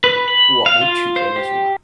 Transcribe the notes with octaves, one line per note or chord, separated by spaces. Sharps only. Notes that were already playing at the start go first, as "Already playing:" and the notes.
B4
B5
F5
F4
C5
G4